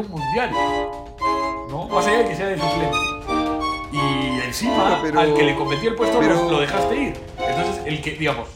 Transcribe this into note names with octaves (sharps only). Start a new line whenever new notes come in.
A5
D4 F4 G#4 B5
C#4 E4 G#4 C6
A#3 D4 F4 G#4 C6
D4 F4 A4 C#6
D#6
A#3 D#4 G4 D6
C#6
D4 F4 G#4 C#6
C6
A3 D4 F4 B5
C#4 E4 G#4
C6
A3 C#4 E4 B5
G5
C4 E4 G#4 F5
C4 F4 G#4 F#5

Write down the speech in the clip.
un mundial, ¿no? Más allá de que sea de suplente. Y encima, Bueno, pero- al que le competía el puesto lo- pero- lo dejaste ir. Entonces, el que, digamos,